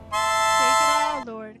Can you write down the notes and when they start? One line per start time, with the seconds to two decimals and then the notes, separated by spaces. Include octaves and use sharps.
0.14 E5 A5 C6